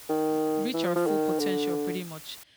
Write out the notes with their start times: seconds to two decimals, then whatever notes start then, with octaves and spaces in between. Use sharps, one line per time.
0.10 D#3
0.74 E3
0.85 F3
0.96 F3
1.07 D#3
1.39 D3